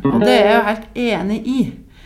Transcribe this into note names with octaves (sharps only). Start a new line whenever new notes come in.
C#3
A#2
G#3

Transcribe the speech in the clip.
Og det er jeg jo helt enig i.